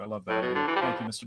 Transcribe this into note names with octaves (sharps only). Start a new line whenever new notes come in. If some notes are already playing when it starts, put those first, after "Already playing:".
A2
B2
D3
E3
G3
F3